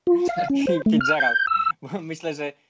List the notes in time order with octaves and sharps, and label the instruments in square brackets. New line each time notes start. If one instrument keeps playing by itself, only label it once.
[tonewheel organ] F4
F5
C#4
C5
A3
F6
G6
E6